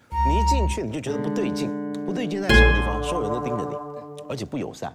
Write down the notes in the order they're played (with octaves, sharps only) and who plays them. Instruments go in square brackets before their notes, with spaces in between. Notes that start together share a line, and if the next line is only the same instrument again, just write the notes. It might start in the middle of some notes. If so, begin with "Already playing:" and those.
[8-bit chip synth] C#2 [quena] A#5
[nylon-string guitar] D3 G#3
[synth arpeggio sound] A#1 A4 [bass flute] D3 [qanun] G#5 C6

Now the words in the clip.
你一进去你就觉得不对劲，不对劲在什么地方？所有人都盯着你，对而且不友善。